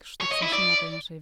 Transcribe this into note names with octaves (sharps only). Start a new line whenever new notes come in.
C#5
D#5
E4
D5